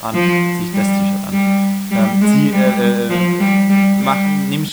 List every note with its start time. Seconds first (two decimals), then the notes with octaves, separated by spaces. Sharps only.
0.14 F3
0.73 G3
1.32 G3
1.91 G3
2.21 G#3
2.51 G3
3.10 F3
3.40 G3
3.70 G3
3.99 G3